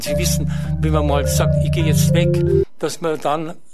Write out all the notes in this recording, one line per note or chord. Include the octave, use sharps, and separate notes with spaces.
D2 D3 F3 D5
D#2 D#3
D5
C5
F2 D3 F3 D5
D#5
D5
G2 D3 F3 D5
C5
F4
F2 D#3 F4
G4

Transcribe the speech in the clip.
Sie wissen, wenn man mal sagt, ich gehe jetzt weg, dass man dann